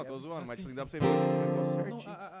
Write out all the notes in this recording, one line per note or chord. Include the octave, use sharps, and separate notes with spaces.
D3 F3 B3 C4 G4 A#4